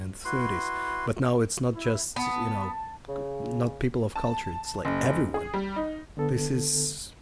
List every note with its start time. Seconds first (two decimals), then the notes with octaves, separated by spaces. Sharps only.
0.25 E4 F#4 B4 C6
1.75 E4
2.16 B3 A5
3.09 C#3
4.16 A5
4.85 F#1
5.34 G#4
5.54 G3
5.76 D#4
6.17 D3 B3 A4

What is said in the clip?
in the 30s. But now it's not just you know, not people of culture. It's like everyone. This is